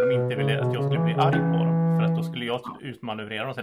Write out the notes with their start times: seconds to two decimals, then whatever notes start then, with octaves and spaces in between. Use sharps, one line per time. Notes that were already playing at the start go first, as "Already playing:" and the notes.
Already playing: B4
0.10 B2
0.34 C#3
0.59 B2
0.78 C#3
0.90 C#3
0.95 E3
1.15 C#3
1.32 E3 C#4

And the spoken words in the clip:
de inte ville att jag skulle bli arg på dem. För att då skulle jag typ utmanövrera dem sen.